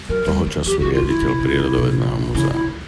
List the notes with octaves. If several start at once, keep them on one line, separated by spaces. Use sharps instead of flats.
F#3 A#4
G3
F#3
F3 G4
D3 F#4
D#3
F4
D3
E4
C3
C#3
C#3
C3
C#3 E4
E4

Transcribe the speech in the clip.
toho času riaditeľ Prírodovedného múzea.